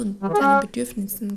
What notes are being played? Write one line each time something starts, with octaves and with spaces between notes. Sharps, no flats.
G3
E3
G#4
C#4